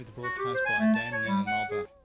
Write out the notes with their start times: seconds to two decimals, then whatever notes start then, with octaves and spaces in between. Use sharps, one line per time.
0.22 F#4
0.38 G4
0.54 C5
0.66 G#5
0.79 A3
0.95 A5
1.12 C#5
1.27 G3
1.47 F#5
1.70 G#4